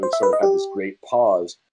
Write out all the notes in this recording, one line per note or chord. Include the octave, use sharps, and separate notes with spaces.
C5
E5
B4
D#5
G4